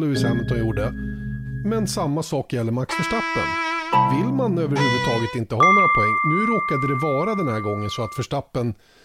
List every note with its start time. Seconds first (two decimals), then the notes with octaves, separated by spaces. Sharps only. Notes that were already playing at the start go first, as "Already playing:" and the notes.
0.15 A#1 C3 G#3 G#6
2.89 E4
3.93 C2 A5 B5
4.76 B4
5.60 D6 C7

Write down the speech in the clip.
Lewis Hamilton gjorde. Men samma sak gäller Max Verstappen. Vill man överhuvudtaget inte ha några poäng, nu råkade det vara den här gången så att Verstappen